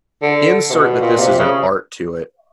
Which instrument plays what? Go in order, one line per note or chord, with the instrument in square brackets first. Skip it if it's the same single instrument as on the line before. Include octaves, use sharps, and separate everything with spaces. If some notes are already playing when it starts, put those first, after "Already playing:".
[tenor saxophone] D3
C3
B2
A#2
C3
C#3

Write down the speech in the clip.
insert that this is an art to it